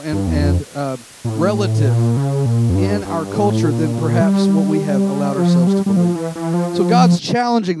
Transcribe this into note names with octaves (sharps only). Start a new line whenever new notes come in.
G2
E2
F2
A#2
A2
A#2
C#3
A#2
F2
G2
G2
A2
A#2
G3
F3
G3
G3
F3
E3
E3
F3